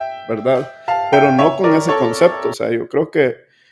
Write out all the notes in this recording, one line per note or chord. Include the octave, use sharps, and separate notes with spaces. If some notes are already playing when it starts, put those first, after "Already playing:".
Already playing: E5 G5
F5 A5
E5 G5
C#5 E5
A#4 D5
A4 C#5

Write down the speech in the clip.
¿verdad? Pero no con ese concepto, o sea, yo creo que